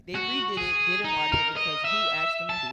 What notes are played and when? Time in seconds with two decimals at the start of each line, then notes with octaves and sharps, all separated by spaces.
0.15 F#4
0.57 G#4
1.05 D#4
1.32 A#4
1.56 D#5
1.85 E5
2.50 A5